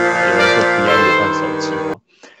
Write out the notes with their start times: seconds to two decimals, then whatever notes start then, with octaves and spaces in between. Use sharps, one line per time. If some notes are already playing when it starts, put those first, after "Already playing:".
Already playing: A#2 F3
0.39 A#4 D5
0.87 G2 D#3 A4 C5